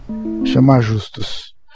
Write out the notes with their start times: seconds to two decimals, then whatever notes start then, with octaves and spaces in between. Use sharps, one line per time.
0.09 A3
0.25 E4
0.41 C4